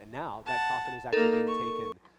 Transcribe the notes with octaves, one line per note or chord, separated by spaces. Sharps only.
F#5 A5
A#3 D#4 A4 A#4
C#6